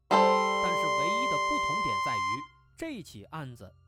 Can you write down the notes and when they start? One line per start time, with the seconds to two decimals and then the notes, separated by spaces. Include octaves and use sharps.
0.11 G3 A4 C5 C6